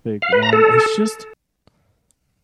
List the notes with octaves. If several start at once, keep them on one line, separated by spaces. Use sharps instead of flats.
F5
B4
A#5
A4